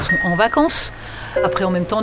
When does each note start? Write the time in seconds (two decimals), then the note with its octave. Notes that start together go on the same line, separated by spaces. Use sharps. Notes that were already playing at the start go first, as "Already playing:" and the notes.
0.09 A#6
1.36 F#4 C5 D5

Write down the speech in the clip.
sont en vacances. Après, en même temps,